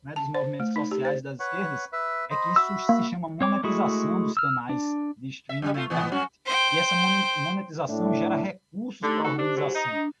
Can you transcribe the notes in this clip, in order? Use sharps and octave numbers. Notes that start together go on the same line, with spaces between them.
A5
C5
A3
D#4
G4
C5
B4 C#5 F#5
B4 E5
C5 D#5 B5
F#4 E5 B5 E6
A#3
C4 C#5 D6
G#3 A3 E4 F#4 G#4
E6 F6
D4
E5
F#2 C#3 G3
A3 F4
A2 E3 B3
F#3 C#4 F#4
C5 G5
A2 A3 D4 E4
D3 A3 D#4 G4
E3 D#4 F#4 A4
D4 G4 C5
G#2 D3 F#3
D#4
D4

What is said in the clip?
né, dos movimentos sociais das esquerdas, é que isso se chama monetização dos canais de streaming na internet. E essa monetização gera recursos para a organização.